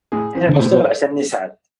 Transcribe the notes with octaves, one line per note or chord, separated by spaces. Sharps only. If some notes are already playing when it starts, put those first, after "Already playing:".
A2 G#4
E3 C4 C5
A2 C5
C5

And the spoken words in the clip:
إحنا بنشتغل عشان نسعد.